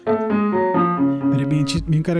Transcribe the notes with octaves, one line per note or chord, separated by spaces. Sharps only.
A3
G#3
F#3
F3
C#3
C#3